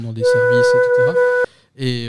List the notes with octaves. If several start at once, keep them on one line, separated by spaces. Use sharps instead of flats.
B4
B4